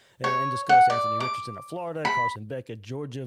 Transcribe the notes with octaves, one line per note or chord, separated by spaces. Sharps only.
C#5
F#5
D5
D6
B5